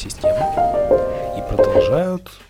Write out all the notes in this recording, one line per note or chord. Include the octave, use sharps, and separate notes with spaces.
D#5
G5
F5
D5
C5
C5
C5